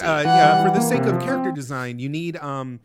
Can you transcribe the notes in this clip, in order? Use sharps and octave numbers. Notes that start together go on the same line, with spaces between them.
E3 F#5
G3
E3
A#3
C3
F3
C4